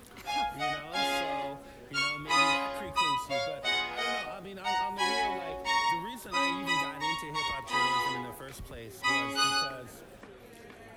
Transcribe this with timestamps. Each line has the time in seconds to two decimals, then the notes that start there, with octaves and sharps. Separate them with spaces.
0.26 F5 G#5
0.60 D#5 F#5
0.94 C#4 F4 G#4 F5 G#5
1.95 C#6 F6
2.28 C#4 F4 G#4 B5 D#6
2.96 B5 D#6
3.29 C#5 F5
3.64 B3 F4 G#4 D#5 F#5
3.97 D#5 F#5
4.65 F#5 A#5
4.98 C#4 F#4 G#5 B5
5.65 A#5 C#6
6.33 C#4 G#4 B5 D#6
6.67 B5 D#6
7.01 A#5 C#6
7.35 A#5 C#6
7.68 B3 F4 G#4 B5 D#6
9.03 C#4 G#4 B5 D#6
9.37 D#6 F#6